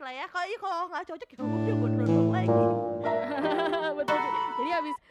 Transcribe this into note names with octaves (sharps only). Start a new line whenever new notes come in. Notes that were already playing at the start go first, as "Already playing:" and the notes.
A2 D4
E3
G2 A#2
D4 A#4 E5 A#5
F3 G4
F#4 A4 A#5 B5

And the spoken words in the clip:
lah ya kalau kalau nggak cocok ya udah gue download lagi Betul sih. Jadi habis